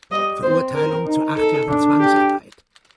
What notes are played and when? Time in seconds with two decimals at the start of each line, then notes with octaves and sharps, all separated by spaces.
0.11 G3 D#5
0.42 C4 C5
0.74 A#4
1.05 D#4
1.36 A4
1.67 D4
2.00 G4